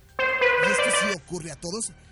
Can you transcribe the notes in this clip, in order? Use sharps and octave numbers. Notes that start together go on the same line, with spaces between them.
C5
B4
C5
D5
D5